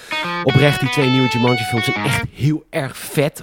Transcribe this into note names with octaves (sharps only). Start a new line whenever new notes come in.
D#4
F3
F#4
B3
A4
F#5
F#4
G#2
A#3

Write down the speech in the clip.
oprecht die twee nieuwe Jumanji films zijn echt heel erg vet.